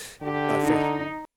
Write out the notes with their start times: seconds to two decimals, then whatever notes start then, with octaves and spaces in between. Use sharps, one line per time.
0.23 D3 G4
0.65 D#4